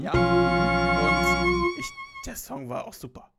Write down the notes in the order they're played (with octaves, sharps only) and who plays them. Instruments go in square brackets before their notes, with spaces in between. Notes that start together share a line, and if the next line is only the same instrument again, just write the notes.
[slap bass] B1 E3 F3 [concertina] C#4 F5 [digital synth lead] F4 [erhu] C#6